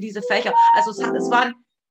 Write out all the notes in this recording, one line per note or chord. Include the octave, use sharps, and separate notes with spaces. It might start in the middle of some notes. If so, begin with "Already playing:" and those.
B4
A#5
F3 A3 B3 C4 E4 G4